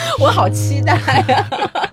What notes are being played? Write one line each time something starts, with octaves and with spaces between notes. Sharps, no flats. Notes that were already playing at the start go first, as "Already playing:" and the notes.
G#2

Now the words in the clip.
我好期待呀！